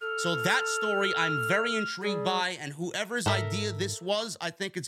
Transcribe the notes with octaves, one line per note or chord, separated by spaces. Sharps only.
A4 F6
G3 G#4
G#2 A4 A#4 E5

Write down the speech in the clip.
So that story I'm very intrigued by, and whoever's idea this was, I think it's